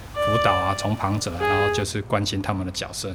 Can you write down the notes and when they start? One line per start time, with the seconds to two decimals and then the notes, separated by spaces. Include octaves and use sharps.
0.15 D5
1.40 G#4